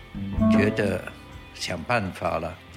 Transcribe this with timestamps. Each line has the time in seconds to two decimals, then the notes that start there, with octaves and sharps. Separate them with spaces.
0.15 G2
0.32 E2
0.37 G2 A3
0.54 C3
0.60 A2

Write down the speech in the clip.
觉得想办法了。